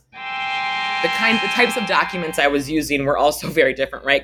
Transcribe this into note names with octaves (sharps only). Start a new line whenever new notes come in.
G5 G#5 A#5 C6 D6 E6